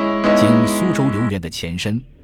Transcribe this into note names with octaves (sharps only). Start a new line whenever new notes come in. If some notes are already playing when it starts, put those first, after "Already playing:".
Already playing: G#3 C#4 E4
G#3 B3 C#4 D#4 E4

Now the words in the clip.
经苏州留园的前身，